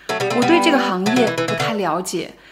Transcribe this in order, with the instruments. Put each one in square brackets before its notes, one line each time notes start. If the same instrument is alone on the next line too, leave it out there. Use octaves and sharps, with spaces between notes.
[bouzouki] F#3 A3
G3 B3
A3 C4
G3 B3
F#3 A3
F#3 A3
E3
E3
E3
D3